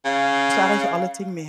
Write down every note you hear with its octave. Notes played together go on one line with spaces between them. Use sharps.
C#3 F5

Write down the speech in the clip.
Og så er det ikke alle ting vi